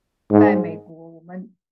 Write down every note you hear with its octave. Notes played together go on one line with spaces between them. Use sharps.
G#2